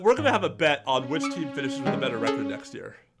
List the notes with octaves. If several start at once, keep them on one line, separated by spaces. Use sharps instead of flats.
G#2
C#4
D6 E6 C#7
D#3 G3 G#3
G#4 A4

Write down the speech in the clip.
We're gonna have a bet on which team finishes with a better record next year.